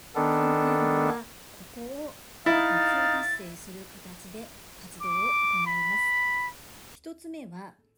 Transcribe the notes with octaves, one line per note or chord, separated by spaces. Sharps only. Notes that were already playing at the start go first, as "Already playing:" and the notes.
D#3 B3 D4 A4
D#4 E4 F5 A6
D6
B5